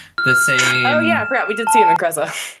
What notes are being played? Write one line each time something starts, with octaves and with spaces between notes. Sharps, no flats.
F6
E7
A5